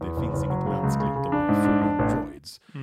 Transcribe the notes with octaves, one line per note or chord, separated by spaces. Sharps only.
E2
F#1
F#1
F#3
C#3
C#2
C#3
C#3
D4
G#2
D4
D4
A1